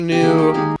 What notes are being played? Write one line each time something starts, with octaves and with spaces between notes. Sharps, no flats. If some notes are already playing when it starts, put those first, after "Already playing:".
G4
D#3 A#3 G#4
G4
D#3 G#3 G#4